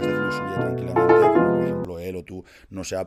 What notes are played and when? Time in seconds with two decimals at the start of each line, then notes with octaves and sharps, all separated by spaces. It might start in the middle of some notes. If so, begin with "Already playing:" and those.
Already playing: D3 G#3 B3 F4
0.56 B2 A3
0.96 F4 A4
1.09 F4 A4
1.22 E4 G#4
1.35 C3 F3 G#3 B3 F4